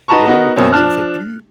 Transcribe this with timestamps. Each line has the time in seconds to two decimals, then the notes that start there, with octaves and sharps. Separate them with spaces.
0.08 D#4 F#4 B4 A5 A#5 C#6
0.26 B3 D#4 F#4 A#4
0.56 F#2 B2 A#3 C4 C#4
0.72 F3 D4 A5 F6 F#6